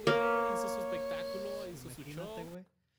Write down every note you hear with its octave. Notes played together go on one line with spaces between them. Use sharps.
A#3 C#5